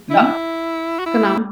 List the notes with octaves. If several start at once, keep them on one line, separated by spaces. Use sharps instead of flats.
E4
F#4
E4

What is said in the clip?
Mhm. Ja. genau.